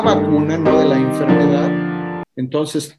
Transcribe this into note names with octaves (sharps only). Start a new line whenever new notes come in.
G2 D#3 A3
D#3 G3 C4 D#4 G4
D3 F3 A#3 D4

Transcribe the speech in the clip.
vacuna, no de la enfermedad, entonces